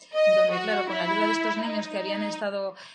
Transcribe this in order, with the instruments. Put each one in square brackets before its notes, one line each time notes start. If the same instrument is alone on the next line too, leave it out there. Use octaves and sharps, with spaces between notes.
[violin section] D#5
F#4
E4
D#4